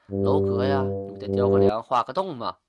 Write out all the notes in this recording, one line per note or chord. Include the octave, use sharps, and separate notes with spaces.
G2
G2